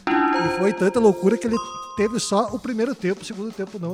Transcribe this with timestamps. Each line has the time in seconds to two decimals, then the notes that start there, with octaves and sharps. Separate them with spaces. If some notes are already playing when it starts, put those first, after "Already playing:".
0.07 C#4 D4 E4 F4
0.33 F4 C5 A#5
1.53 C6 D#6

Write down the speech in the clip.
E foi tanta loucura que ele teve só o primeiro tempo, o segundo tempo não